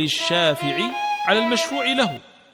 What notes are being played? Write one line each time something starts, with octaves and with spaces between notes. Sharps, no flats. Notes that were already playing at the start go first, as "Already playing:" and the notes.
E4
F4
G#5
E4
F5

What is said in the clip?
الشافع على المشفوع له.